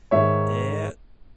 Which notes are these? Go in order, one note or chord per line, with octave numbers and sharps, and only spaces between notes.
G#2 D#3 C#5 E5